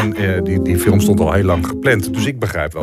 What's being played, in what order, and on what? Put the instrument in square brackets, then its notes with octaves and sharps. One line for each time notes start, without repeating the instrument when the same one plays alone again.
[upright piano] E4
G3
G3
C4
F4
G#3
G#3
G#3
C4
C4
G#4
E4
C4